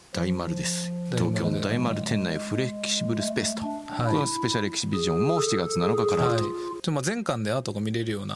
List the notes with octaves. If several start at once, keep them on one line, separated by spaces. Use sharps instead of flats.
F3
G#3
A3
D4
E4
G#4
A4
G#4
F4